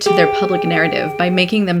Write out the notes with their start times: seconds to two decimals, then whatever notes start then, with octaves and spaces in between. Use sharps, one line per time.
0.06 G4 G#4 G5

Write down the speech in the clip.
to their public narrative by making them